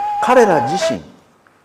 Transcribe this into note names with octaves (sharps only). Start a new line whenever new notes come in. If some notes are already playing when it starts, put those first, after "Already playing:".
Already playing: G#5
G5
E5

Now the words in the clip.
彼ら自身